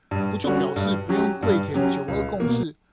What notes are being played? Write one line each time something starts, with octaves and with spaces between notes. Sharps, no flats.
G2
D3 G3 C#4 F#4
G2
F#3 C#4 G4
G2
F#3 C#4 G4
C#2
B2 A#3